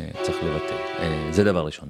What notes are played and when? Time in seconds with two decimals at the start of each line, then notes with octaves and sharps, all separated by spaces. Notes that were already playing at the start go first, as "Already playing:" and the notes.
0.14 E4 F#4 G4 C#5